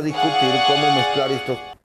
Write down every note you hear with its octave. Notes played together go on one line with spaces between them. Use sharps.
G#4 D5 F5 F#5 C#6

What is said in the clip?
discutir cómo mezclar estos